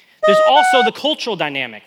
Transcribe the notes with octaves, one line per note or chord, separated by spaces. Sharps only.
D#5
F#5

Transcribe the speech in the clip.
There's also the cultural dynamic.